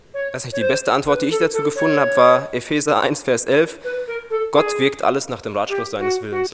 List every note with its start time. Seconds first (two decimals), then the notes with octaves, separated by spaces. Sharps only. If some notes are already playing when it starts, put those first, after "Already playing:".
0.14 C#5
0.52 C#5
0.60 C5
1.07 B4
1.30 A4
1.53 A4
1.75 C#5
3.84 B4
4.07 A#4
4.30 A4
4.53 G#4
5.69 G4
5.99 F#4
6.31 F#4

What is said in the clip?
weiß nicht, die beste Antwort, die ich dazu gefunden habe, war Epheser 1, Vers 11. Gott wirkt alles nach dem Ratschluss seines Willens.